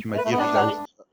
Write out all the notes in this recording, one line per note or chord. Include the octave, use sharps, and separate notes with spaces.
B4
A3
B3
D4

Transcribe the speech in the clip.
tu m'as Ouais, dit Real, House.